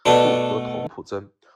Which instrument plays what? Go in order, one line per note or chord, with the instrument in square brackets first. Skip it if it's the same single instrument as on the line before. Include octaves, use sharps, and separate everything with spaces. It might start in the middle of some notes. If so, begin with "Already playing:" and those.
[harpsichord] B2 A3 D4